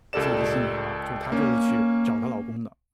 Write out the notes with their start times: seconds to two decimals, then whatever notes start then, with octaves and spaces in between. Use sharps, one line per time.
0.13 C#2 G4 A4 A#4 D5 E7
1.32 A#3 C#4